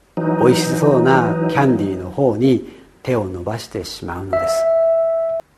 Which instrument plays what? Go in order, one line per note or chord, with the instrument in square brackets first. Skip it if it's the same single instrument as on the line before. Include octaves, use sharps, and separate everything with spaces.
[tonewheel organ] E3 F#3 D#4
[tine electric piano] E5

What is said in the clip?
美味しそうなキャンディーの方に手を伸ばしてしまうのです。